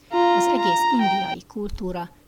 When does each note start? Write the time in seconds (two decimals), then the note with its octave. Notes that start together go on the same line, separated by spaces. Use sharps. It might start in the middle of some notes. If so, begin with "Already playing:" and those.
0.12 F4 A#5
0.57 A#5
1.02 G5